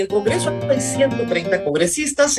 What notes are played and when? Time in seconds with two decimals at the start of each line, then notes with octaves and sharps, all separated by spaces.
0.10 C4
0.28 A#2
0.44 G3
0.61 A#2
0.77 C4
0.94 A#2
1.11 A#3
1.28 F4
1.44 G3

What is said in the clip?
el Congreso hay 130 congresistas,